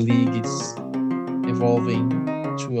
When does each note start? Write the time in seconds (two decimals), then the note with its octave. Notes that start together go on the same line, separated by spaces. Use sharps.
0.10 C4
0.27 F3
0.44 C#3
0.60 A#2
0.77 C2
0.94 C3
1.11 F3
1.27 C3
1.43 F#3
1.61 C3
1.77 F#3
1.94 C3
2.11 D#3
2.27 D#4
2.44 C#3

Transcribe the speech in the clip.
league is evolving to